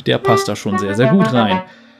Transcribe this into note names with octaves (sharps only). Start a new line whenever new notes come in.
G4
F#4
D4
A3
A3
G3
F#3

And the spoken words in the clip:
Der passt da schon sehr, sehr gut rein.